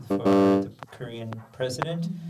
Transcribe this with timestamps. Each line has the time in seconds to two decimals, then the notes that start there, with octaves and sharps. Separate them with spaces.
0.10 G2
0.25 G2